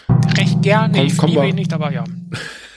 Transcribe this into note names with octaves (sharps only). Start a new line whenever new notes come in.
B2 D#3 F3 G3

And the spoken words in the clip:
Recht gern. Komm, ich liebe ihn nicht, aber ja.